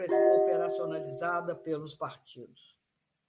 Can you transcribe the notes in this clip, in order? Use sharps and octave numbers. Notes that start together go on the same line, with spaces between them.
F4 G4 D#5 F#5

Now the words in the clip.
operacionalizada pelos partidos.